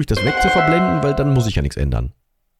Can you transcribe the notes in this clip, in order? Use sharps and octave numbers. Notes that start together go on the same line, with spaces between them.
C5
F#5
F#5
C5
E5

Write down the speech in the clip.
ich das wegzuverblenden, weil dann muss ich ja nichts ändern.